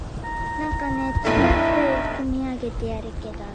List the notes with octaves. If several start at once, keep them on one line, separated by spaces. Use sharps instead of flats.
A#5
F1 B1 D4 E4 A4 E5 A#5